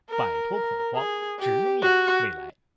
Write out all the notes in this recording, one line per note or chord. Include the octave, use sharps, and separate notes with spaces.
A#4
A#4
G#4
G4
F#4